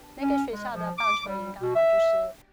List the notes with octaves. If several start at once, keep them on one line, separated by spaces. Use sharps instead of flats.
C#4
G#3
F3
D6
G3
B2
E5